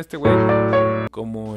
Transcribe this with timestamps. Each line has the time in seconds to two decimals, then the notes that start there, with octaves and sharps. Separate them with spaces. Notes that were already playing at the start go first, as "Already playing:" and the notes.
0.25 A2 F#3 C#5
0.49 D5
0.73 C#5